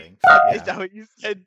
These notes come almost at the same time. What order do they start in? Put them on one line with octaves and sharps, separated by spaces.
F#5 F5 D#5